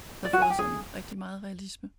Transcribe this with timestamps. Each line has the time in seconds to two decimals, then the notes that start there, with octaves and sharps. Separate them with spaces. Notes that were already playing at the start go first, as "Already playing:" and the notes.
0.25 D5
0.33 F#4
0.42 G#5
0.50 G4
0.59 G#4